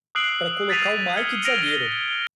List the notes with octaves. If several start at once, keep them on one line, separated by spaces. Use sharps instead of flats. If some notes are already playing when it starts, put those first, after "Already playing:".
D#6 E6 F#6 C7 D7 F#7
G#6 A6 B6 C7 D#7 F7
F6 G#6 C#7 G7
F6 A#6 D7 F7 G7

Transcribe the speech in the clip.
para colocar o Mike de zagueiro.